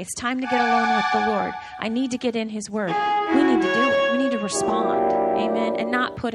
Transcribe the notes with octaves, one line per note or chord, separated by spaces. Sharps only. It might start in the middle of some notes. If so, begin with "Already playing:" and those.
F#5 G#5 A5 D6
G#4
E4 F#4
C#5
A#2 F#3 D4 E4 G4